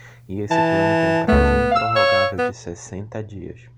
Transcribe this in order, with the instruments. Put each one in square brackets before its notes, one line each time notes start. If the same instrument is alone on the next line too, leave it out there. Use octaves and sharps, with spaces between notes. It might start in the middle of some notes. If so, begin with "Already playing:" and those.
[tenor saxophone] E3 [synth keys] A5
[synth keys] C#2 A3 [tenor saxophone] B3
[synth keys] F5 E6
[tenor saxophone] C#5
B3